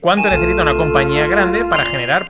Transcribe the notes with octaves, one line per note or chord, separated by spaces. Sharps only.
D#3 G#5 D#7 E7
B1 A3 F4
A#2 C6 C7 F7